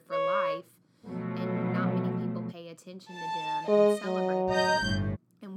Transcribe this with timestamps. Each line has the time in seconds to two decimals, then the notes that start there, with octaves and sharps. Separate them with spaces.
0.12 C#5
1.06 B2 F3 F#3 A3
3.11 A5
3.68 G#3 D#5
4.04 F#3
4.50 D#5 A#5 G6
4.83 G1 A2